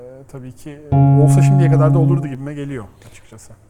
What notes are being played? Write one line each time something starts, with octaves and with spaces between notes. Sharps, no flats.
C#3